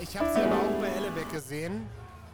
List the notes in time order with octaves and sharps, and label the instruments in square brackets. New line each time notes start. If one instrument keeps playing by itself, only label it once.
[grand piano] D4 E4
A3 B3
G#3
G3 A3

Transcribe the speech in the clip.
Ich habe sie aber auch bei Ellebeck gesehen.